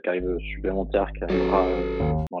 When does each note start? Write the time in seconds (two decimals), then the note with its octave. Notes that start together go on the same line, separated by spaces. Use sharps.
0.19 G#1
1.30 F#3 C#4 G4 A4
2.00 D#2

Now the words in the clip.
qui arrive supplémentaire qui arrivera euh, dans